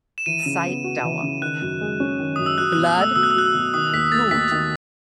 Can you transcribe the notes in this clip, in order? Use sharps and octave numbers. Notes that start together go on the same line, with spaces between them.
E7
E3 D#7
C#3
B3
F#4
E3
C#3
D#3 F#6
F#2
G#3
C#4
D#3
F#2 D#6
E6
F#3 F#6
B2 F#6
D#6
A3 E6
B2 E6
F#6
E6
F#3 F#6
E6
B2
D#3 D#6
D#2 B6
A3 A6
D#2 B6
D#3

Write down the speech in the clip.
Zeitdauer. Blood, Blut.